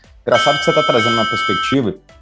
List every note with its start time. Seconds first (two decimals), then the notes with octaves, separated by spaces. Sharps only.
0.32 E6 G6 C#7 G7
0.98 E6 G6 C#7 G7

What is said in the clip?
Engraçado que você está trazendo uma perspectiva